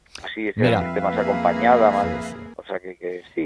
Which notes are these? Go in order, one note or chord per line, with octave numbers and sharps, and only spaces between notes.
F2 B4 E5 F5
A#3 G#4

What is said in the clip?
Así se Mira. siente más acompañada, más... Sí, sí. O sea, que, que sí.